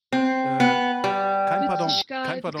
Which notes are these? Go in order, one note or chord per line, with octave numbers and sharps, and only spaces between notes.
C4
B3
G3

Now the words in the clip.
Äh, kein Pardon. Kein Pardon.